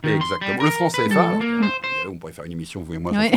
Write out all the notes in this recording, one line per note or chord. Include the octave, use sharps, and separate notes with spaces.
D#3
C6
G3
A#4
B4
A4
A#3
C5
C5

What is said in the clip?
Exactement. Le franc CFA. Mmh, mmh. on pourrait faire une émission, vous et moi,